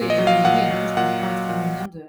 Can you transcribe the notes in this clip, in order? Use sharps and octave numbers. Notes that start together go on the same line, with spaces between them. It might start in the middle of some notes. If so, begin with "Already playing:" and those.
Already playing: A#2
D#5
F#3
F5
A#2 F#5
F#3
A#2 F#5
F#3
A#2